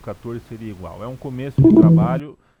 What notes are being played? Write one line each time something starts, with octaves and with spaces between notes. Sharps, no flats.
C3
E4
G#3
E4
E3